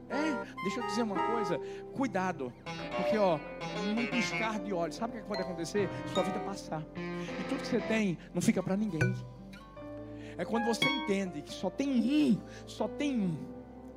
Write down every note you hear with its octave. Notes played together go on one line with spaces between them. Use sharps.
G3 A#4
C6
G#4 A#5
E4 G#4 A#5
E3
A#2
B3
E3
G#3
C#3
F3
E3
E5 G5 A#5 C6
F1 B1 D#4
E3 F#3 D4 G4 F#5 D#6
F3
F3 B3 C4
G3 B3 E4
B2 F#6 D7
G#5
D#4 C#6